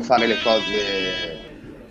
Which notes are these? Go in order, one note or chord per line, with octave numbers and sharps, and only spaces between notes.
E4
D#4
E4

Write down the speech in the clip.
fare le cose